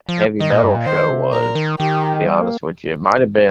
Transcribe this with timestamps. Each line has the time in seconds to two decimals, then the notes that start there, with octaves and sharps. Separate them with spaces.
0.09 F3
0.40 D#3 D#5
0.52 A#2
0.64 G2
0.75 A#2
0.86 D#3 C5
1.10 C3
1.32 A#2 A#4
1.55 D#3
1.79 D#3 G4
2.26 G3
2.41 A#3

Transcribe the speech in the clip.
heavy metal show was. To be honest with you, it might have been.